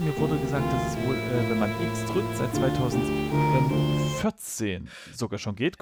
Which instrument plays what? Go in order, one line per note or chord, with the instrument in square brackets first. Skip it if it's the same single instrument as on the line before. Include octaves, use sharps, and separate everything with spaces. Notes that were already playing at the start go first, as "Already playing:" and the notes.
Already playing: [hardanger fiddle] G4
[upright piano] D2 C3 E3 A#3
[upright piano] D2 C3 E3 A#3 [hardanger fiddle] F4
[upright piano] A2 F3 A#3 [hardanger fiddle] E4
[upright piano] A2 F3 A#3 [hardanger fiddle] E4
[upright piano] A2 F3 A#3
A2 F3 A#3
[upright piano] D2 D3 F3 A3 D4 [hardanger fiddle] F4
[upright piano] D2 D3 F3 A3 D4 [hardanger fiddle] G4
[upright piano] D2 D3 F3 A3 D4 [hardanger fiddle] A#4
[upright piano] D2 D3 F3 A3 D4 [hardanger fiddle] C5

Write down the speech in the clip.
Mir wurde gesagt, dass es wohl, äh, wenn man X drückt, seit 2014 sogar schon geht.